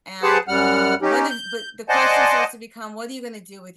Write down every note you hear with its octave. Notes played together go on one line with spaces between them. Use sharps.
G4 G#4 B4 C5 F#5 A5
F#2 G3 F#5 F6
C#4 D#4 G4
G6
C5 D5 D#5 F#5 G#5 A5